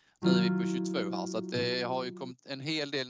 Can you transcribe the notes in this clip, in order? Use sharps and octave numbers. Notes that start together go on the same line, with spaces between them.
D#3 F#3 E4 F4